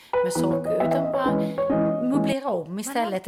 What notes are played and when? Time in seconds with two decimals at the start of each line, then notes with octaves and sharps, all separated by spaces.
0.13 B4
0.35 E3 B3 B4
0.51 C#5
0.65 D#5
0.80 B3 E5
0.84 E3
0.91 E5
1.03 D#5
1.14 C#5
1.24 E3 G#3 C#4 B4
1.58 C#5
1.69 E3 G#3 C#4 D#5
2.14 E3 G#3 C#4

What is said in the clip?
med saker utan bara möblera om istället.